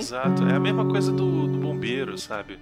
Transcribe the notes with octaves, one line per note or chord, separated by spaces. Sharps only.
C#3 F#3